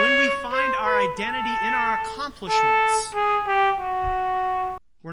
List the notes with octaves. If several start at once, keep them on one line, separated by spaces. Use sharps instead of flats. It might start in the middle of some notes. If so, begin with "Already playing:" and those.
Already playing: C#5
C5
B4
A4
A4
G#4
G4
F#4